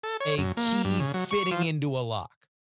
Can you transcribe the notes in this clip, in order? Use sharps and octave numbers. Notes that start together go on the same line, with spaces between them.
A4
C#5
F#2
A#3
G2
C#3
F#3
C#6
F3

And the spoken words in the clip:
a key fitting into a lock